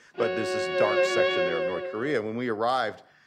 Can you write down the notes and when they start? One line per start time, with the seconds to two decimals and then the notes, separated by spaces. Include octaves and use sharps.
0.16 F#4 C#5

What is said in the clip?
but there's this dark section there of North Korea. When we arrived